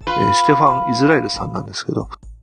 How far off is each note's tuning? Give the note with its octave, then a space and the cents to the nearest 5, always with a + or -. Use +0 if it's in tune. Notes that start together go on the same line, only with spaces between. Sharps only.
F4 +0 B4 +5